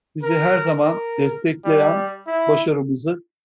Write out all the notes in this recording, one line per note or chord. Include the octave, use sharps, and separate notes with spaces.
A#4
A#4
G3
E4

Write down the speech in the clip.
bizi her zaman destekleyen, başarımızı